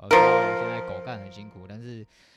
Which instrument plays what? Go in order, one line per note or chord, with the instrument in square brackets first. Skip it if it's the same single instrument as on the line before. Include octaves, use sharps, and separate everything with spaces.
[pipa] F3 A#4